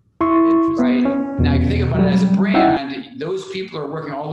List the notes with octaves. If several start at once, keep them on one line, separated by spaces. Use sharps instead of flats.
E4 E5 C6 C#6
B3
C#4
E2 B2
F#3 G3
C#4 D#4 E4 E5 F#5 G5